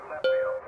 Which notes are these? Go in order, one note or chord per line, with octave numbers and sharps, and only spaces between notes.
C5